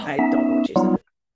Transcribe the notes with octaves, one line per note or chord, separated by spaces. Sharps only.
B3 C#4 D#4 E5
F#3 G3 B3 D#4 F4